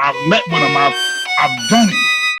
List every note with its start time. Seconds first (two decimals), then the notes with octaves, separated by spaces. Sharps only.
0.11 B4
0.52 F#4 A#4
0.93 G6
1.28 F#5
1.61 F#6
1.93 D#6 B6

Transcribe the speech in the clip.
I've met with him. I've I've done it.